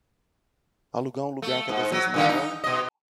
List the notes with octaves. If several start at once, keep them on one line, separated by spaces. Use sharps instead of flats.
A3
G#2
F#3
G2 D3 D#3
D#4
B2 D#5